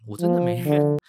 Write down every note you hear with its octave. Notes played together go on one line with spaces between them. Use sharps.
F3
D3